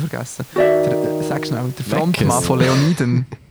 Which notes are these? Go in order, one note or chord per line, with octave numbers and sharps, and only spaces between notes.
D#3 F#4 D5 E5
F2